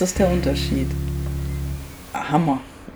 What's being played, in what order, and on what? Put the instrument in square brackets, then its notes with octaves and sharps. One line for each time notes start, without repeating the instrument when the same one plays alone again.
[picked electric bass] C#2 C#3 F3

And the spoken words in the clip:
ist der Unterschied. Hammer.